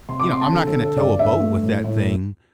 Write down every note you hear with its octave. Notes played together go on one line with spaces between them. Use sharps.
C3 C6
D6
C4 C6
A5
D3 A4
A4
D3
A4
G2 D5
G2 E5
A3
A2
A2